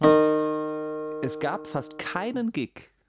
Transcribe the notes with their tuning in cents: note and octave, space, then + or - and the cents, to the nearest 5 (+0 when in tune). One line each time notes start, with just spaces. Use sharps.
D#3 -20 D#4 -20